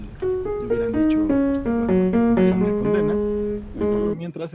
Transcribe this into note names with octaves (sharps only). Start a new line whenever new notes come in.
F#4
G#4
A#4
D#4
C#4
A#3
F#3
A#3
F#3
F#3
G#3
G#3
G#3